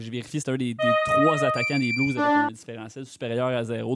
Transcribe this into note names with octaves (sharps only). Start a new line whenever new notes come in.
D#5
D7
D4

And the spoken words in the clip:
c'était un des, trois attaquants des Blues avec un différentiel supérieur à zéro.